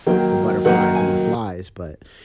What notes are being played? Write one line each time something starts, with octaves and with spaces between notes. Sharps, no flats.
D#3 F#3 A#3 G5
D#3 F#3 A#3 F#5
G#5